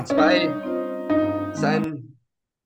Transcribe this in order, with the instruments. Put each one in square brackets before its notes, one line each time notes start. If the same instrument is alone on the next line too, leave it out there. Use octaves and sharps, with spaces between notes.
[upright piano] C#4
[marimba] G3 [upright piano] D#4
[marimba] C4 F4 C5 D#5
[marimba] G2 [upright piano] D#4
[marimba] D#3 G#3 C4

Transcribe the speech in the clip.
die zwei sind